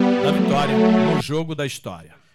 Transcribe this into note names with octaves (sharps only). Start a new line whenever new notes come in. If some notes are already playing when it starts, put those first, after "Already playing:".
Already playing: G3 B3
F#3 A3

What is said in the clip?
da vitória no jogo da história.